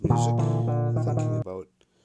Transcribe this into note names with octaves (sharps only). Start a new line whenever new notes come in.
E3
A#2 D#3
D3 E3
D3
D#3
D3
D#3